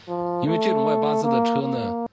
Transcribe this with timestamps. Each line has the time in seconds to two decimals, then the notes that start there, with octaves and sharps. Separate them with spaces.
0.08 F3
0.47 A3
1.24 A#3
1.63 A#3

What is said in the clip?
因为这种外八字的车呢，